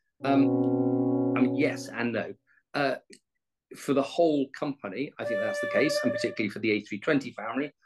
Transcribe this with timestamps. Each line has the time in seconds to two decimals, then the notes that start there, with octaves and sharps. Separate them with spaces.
0.23 B2 C4 C#4
5.23 D5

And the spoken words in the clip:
Um, I mean, yes and no. Uh, for the whole company, I think that's the case, and particularly for the A320 family,